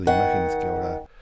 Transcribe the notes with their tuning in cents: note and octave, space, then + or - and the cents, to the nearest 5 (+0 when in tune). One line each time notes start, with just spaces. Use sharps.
D#3 +25 F#5 +0